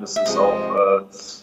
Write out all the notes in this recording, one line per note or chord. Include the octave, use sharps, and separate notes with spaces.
E5
C3 F3 G#3 C4 D#5